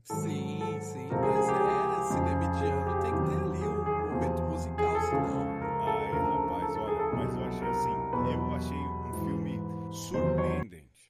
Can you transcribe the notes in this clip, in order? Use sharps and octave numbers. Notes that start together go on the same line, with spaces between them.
G#2 D#3 F#3 A4
A4
C#2 C3 F3 A#4
G#4
G#4
G4
G#4
F2 C#3 F3
G#4
G4
E2 C3 D#3 F#3
G#4
G#4
G#4
G#4
E2 C3 F3
G#4
A4
C#2 C#3 F3
A#4
A4
D2 C#3 F3 A#4
A4
A4
A4
G#4
A4
C2 B2 F#3
A#4
E2 B2 F#3 B4
G#2 E3
E2 C3 D#3 F#3 C5
C#5